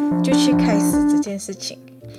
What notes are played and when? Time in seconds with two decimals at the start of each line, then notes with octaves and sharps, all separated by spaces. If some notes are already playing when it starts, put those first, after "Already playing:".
Already playing: D4
0.11 F3
0.32 D4
0.52 F3
0.72 D4
0.93 D4